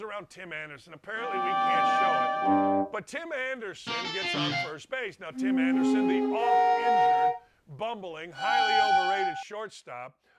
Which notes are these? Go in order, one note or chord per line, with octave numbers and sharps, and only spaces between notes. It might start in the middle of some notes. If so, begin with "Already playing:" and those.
D5 G5
D#5
G2 G4
A#3
A4
F4
D3
C3 F5
C4
G#4
A#4 F#5
F#5
G5 G#5 F#6